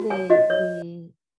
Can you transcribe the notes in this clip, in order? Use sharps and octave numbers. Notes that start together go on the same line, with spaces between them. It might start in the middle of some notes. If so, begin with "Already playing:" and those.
Already playing: F#4
C#5 G#5
F#4 D#5
C#5